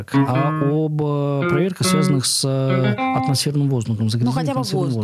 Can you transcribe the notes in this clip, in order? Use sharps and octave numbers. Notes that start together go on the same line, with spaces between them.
C#3
D#3
F3
F#3
F#3
G#3
C4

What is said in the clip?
а об э, проверках, связанных с э, атмосферным воздухом, загрязнением Ну, хотя бы атмосферным воздух.